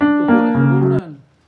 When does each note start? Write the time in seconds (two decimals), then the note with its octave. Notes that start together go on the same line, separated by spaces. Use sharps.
0.01 D4
0.28 A#3
0.54 C#3
0.81 F#3